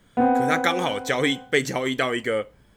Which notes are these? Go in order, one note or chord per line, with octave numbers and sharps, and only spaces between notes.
B3 C4